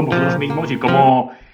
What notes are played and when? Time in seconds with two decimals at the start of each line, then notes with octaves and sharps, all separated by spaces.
0.12 A#2 F3
0.50 A#3
0.88 F3 G3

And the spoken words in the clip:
en vosotros mismos y cómo